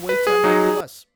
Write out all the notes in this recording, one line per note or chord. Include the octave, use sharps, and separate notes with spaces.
B4
G#4
F#3 D#4